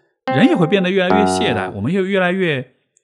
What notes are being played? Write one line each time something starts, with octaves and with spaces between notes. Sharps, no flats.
C4
F#2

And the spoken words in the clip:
人也会变得越来越懈怠。我们又越来越